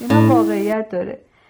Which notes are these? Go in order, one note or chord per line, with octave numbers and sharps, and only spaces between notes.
A2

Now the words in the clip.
اینها واقعیت داره.